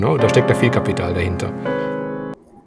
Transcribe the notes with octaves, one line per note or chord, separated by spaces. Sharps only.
C3 F3 G#3 C#4 C5 D5
D#3 G#3 C4 B4 C#5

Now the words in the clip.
Ne? Da steckt ja viel Kapital dahinter.